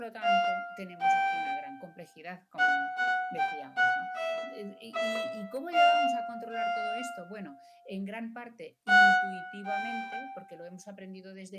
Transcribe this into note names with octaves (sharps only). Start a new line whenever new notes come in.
F5
G5
F#5
F#5
G5
F#5
E5
E5
F5
F5
F#5
G5